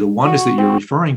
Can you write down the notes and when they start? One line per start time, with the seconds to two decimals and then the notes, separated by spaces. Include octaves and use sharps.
0.25 F#4
0.58 C4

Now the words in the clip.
the oneness that you're referring